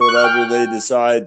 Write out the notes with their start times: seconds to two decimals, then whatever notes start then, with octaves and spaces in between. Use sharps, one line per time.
0.01 C#6
0.09 F#6
0.16 F6
0.24 G5